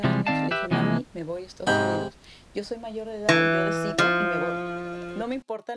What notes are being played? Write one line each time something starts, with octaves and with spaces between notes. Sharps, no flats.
C3 E3 F3 G3 G#3
D#3 B3 C4 D5 F5 A5
G4 B4 E5
C3 E3 F3 G#3 A#3
G#2 C3 G#3 D#5 B5 G6
E3
F3